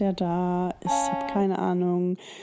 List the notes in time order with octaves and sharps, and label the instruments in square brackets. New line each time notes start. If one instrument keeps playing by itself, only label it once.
[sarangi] C#4 [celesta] F5 G#5 A5